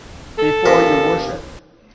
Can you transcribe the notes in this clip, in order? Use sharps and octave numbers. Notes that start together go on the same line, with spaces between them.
A4
A1 A#2 A#4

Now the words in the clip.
before you worship.